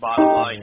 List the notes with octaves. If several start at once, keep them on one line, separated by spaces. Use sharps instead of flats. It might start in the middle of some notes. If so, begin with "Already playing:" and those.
D#4 G4